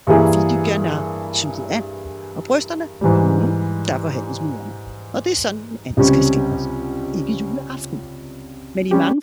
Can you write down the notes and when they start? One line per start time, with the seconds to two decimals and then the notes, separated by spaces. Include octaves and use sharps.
0.07 G2 E3 A#3 E4 G#4
3.01 G#2 E3 G3
5.97 C#2 C3 G3 C#4
8.91 G3 C#4 G4